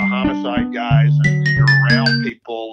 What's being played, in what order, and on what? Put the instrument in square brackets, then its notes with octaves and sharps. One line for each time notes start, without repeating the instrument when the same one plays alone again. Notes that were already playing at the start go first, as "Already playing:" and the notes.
Already playing: [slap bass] G3 [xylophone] C7
[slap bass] D4
B3
D3
[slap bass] F#3 [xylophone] B6
[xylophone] A#6
[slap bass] C#3
[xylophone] A6
[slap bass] A#3 [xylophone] G#6
[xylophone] G6